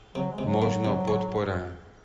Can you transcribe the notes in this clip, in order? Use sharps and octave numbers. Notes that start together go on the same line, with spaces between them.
C3 F#3
G#3
C3
F#3
A#3
C3
C#5